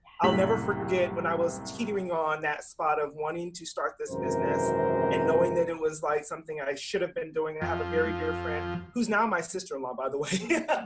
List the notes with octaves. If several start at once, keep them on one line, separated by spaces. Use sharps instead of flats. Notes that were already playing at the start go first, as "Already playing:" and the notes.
F#1 C2 A2 C3 B6 F#7
G#1 F#2 C3 E3 A#4 C5
F2 F3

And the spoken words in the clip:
I'll never forget when I was teetering on that spot of wanting to start this business and knowing that it was like something I should have been doing. I have a very dear friend who's now my sister-in-law, by the way.